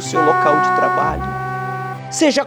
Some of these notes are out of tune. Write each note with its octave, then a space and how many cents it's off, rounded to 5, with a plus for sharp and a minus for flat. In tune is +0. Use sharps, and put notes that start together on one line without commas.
F#4 -10
F#4 +30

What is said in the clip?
seu local de trabalho. Seja